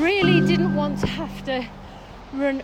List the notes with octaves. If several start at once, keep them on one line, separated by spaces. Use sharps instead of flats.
D3 G3 C#4 E4 F#4 G6